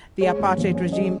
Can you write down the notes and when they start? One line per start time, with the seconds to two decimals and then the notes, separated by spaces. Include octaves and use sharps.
0.21 G#3 C#5
0.39 G2
0.58 F3
0.75 C#4
0.92 G#3 D#5